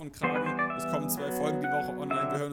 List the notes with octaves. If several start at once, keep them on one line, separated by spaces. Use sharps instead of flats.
E3 G3 B3 C5
B4
C5
D5
E5
F#3 B3
F#5
D3 F#3 C4 E5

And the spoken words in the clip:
und Kragen. Es kommen zwei Folgen die Woche online. Wir hören